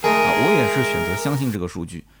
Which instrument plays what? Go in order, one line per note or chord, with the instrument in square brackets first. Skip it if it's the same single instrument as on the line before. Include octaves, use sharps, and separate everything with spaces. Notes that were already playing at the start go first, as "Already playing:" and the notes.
[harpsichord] D#3 G#3 A3 [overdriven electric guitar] G#4 [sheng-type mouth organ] A#4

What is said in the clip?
啊，我也是选择相信这个数据。